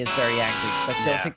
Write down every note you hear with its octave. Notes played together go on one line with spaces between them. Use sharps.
F#3 E4
C#4 B4
A4 A5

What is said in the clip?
is very angry because i don't Yeah. think